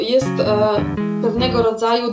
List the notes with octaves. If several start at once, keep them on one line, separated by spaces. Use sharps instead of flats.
C#3 F#3
F#2 A#2
D1 E2 G2 D3
E3 G#3
C2 G2 F3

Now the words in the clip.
jest e, pewnego rodzaju